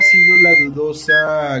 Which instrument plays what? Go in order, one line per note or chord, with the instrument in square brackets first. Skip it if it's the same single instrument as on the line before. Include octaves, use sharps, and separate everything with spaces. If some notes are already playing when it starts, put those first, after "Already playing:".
Already playing: [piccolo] C7
G#6